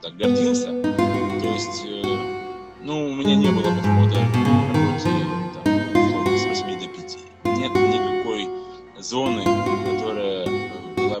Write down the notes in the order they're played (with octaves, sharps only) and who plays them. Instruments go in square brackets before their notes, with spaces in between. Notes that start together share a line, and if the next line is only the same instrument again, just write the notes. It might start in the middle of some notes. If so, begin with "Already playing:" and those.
[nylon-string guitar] B3
D#4
F4
F#4
F#4
F4
F#4
G#3
F#3
F3
G#2
A#2
B2
C#3
D#3
F3
D#4
F4
F#4
F4
F#4
F4
F4
F#4
F#4
F#4
F#4